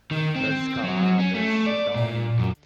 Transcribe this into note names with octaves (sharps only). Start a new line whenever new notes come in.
D#3
C4
F#3
C#4
A3
D5
A#2
F#2